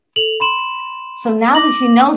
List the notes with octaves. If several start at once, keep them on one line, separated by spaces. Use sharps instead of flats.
A4 F7 F#7
B5 C6 E7 F#7
D6 A#6 F#7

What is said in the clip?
So now that you know